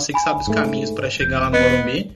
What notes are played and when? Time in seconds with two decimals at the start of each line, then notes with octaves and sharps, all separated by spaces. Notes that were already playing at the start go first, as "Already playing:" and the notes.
0.14 G#5 B5
0.47 G#2 A3
1.21 E1 G6
1.53 B3 D#5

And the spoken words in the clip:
Você que sabe os caminhos para chegar lá no Morumbi.